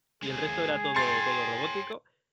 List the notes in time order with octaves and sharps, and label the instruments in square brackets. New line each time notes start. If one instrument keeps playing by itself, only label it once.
[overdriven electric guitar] D#2 G#3 [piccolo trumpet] G#4
[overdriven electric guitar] C#5 G5 [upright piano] C6 A6 C7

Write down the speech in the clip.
y el resto era todo, todo robótico.